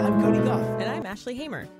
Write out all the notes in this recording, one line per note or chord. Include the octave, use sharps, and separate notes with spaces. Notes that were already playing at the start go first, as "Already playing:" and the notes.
Already playing: A2 G#3 C5 E5
B2 A3